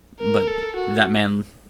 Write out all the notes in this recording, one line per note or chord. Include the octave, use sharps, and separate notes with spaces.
A#4
A4
F#4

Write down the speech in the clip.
but that man,